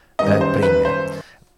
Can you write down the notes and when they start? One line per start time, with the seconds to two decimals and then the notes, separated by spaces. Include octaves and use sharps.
0.19 F#2 D#3 G3 B3 D#5
0.41 C5
0.63 B4
0.85 C5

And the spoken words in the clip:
äh, bringen.